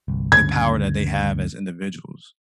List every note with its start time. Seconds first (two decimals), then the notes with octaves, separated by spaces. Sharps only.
0.08 G1 C2
0.32 D2 G2 C#3 G#6